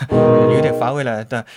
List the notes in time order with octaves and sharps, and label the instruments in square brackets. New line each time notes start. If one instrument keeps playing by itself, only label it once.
[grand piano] B2 G#3 D#4 [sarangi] D#3